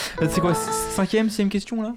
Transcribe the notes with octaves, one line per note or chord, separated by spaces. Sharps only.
A2 E3 B4
C#5
F#4
A4
A4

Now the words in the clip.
C'est quoi Cinquième, sixième question là?